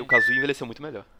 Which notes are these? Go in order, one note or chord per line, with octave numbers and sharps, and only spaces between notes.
B6
A6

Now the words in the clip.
o Kazooie envelheceu muito melhor.